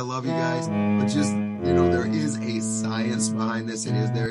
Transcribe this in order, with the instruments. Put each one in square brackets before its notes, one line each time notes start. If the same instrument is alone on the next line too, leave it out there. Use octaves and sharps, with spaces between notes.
[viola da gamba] E3
G#2
G#2
F2
A2
B2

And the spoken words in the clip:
love you guys, but just, you know, there is a science behind this. It is, there